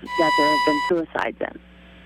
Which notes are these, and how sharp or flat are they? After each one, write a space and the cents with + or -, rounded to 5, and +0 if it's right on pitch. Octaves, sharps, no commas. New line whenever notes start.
B5 +0